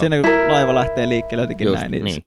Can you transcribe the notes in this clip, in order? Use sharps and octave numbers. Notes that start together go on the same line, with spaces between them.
E4 A#4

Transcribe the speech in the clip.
Siinä kun laiva lähtee liikkeelle jotenkin Just, näin, niin, niin.